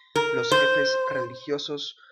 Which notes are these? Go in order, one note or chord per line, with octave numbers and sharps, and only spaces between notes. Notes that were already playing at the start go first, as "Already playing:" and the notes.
A#4
C5